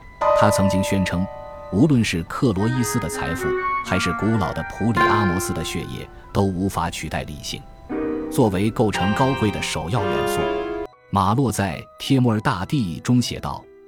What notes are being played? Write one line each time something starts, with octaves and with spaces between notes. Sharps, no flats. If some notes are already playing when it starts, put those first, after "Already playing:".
D5 D#5 A5 B5 C6 D#6
D#4
G#4
C4
F#4
C#6
A#3
D4
A#4
G5
F4 G5
B3 C#4 D#4 G4 A#4
F2 G4 C5 G5 A#5
G3 F4 G#4
E4 C#5